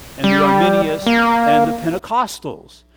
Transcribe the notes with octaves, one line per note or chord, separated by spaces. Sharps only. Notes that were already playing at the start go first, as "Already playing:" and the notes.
G3
A#3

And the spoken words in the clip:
and the Arminians and the Pentecostals.